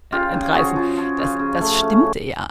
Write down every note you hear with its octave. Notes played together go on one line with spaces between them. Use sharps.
C#3 F4 G4
C#3
F3 F#4 G#4
F3
F3
C#3
C#3
A3
C#4